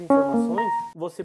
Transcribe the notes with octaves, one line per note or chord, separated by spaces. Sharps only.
C#4
A#3
A#5